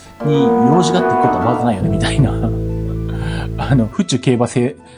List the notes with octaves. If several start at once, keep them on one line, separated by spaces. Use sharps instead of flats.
A#2
B3 A#4
F#2 C#4
E3 B3 F#4
D4 D#4 F#4 A4
E5 F5 A#5
A1 E3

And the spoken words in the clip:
に用事があって行くことはまずないよね、みたいな。あの、府中競馬制、